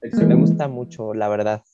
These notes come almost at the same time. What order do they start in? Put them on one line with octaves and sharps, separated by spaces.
A#3 G#3 E3